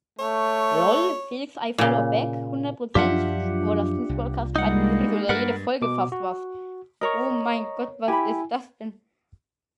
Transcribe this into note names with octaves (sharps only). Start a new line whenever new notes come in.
A3 C#5
A#2 C#3
F#2 F3 F#3 D4 F4 G4 E5 F#5
C2
G3 G#3 A#3 D#4 F#5
G2 A#4 B4 F#5
B2 D6
F#4
A#4 C#5 D#5 A#5 C#6
E4 G4 G#5 B5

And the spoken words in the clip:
Lol, Felix I follow back, 100%. Oh, das News Broadcast schreibt wirklich unter jede Folge fast was. Oh mein Gott, was ist das denn?